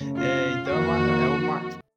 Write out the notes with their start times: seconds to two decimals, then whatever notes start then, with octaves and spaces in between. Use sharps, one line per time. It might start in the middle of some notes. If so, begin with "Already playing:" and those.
Already playing: F#2 C#3 A3 C#4
0.17 F4
0.68 F2 D#3 A#3 F#4